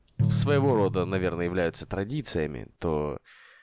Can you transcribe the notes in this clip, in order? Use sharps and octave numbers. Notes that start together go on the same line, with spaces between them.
A2 D3 F#3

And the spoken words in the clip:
своего рода, наверное, являются традициями, то